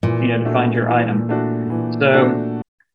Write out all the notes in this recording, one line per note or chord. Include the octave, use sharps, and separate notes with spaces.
A#2 E3
A3 D4 F#4
E3
A3 D4 F#4
E3
A3 D4 F#4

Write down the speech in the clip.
you know, to find your item. Mm-hmm. So